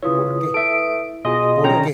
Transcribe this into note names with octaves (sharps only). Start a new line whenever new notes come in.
C#3 E4 F4 B4 C#5 D#6
A4 E5 D7
B2 F4 G#4 D#5 C6
C#4 C#5 G5 A#5